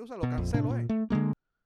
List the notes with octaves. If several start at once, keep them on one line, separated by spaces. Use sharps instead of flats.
B2
A#1 F2
A2 C3 D4
A#2
A3
D3 D#3 G#3 A#3